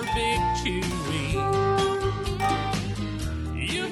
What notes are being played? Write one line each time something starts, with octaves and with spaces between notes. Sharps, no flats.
A#4 A5
C#5
G4
A#4 D5 G5 D#6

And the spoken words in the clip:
Big Chewy. You've